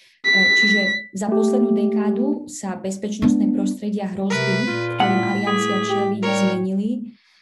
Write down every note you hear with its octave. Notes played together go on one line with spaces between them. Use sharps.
B6
A3 G4
B3 D4
C3 A#4 B4
A#2 F4
A2 F#5 B6
G#4
G4
G3 A#4 C#5 G5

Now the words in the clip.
E, čiže za poslednú dekádu sa bezpečnostné prostredia hrozby, ktorým aliancia čeli, zmenili